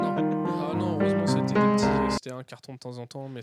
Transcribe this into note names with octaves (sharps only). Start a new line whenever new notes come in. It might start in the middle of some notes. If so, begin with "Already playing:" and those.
Already playing: G3 F4
D#3
F3
G#2
G3
C3
G#3
C2